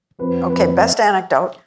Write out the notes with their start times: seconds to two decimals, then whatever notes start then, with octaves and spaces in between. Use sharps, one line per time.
0.19 F2 B4
0.50 F2 B4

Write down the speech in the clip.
Okay, best anecdote.